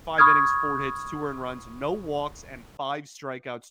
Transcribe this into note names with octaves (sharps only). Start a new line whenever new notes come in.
B5 C#6 D#6 F6 G#6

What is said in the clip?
Five innings, four hits, two earned runs, no walks, and five strikeouts.